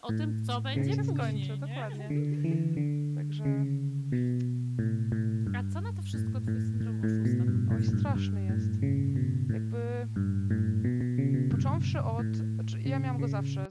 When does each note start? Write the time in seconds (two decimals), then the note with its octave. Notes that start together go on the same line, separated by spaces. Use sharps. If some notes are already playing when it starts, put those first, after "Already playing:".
0.09 A2
0.76 C#3
2.10 D3
2.44 E3
2.77 D3
3.45 C#3
4.12 B2
4.79 A2
5.12 A2
5.47 G2
6.13 A2
6.48 A2
6.80 A2
7.03 A2
7.25 B2
7.47 G2
7.70 A2
7.93 G2
8.15 G2
8.49 A2
8.82 C#3
9.16 B2
9.49 A2
10.16 G2
10.50 A2
10.84 B2
11.01 B2
11.18 C#3
11.34 B2
11.51 G2
12.19 A2
12.86 C#3
13.19 C#3